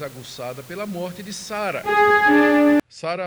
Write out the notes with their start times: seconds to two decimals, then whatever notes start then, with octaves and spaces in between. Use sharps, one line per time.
1.86 G#4
2.27 D4